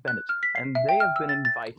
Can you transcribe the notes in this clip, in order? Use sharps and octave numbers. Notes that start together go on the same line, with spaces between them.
F#6
F6
B6
C7
E5
G5
F6
E6
A6
A6